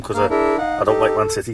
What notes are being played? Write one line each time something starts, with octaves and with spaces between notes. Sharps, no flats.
A#3 F5 A#5
D4 E4 G#4 A#4
D#4 F5 F#5
D#4 G4 A4